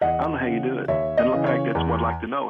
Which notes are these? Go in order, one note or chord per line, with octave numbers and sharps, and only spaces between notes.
E2 D#5 F#5
C#3 E3
D#2 C#5 E5
D#5
C#3 E3
C#5
E2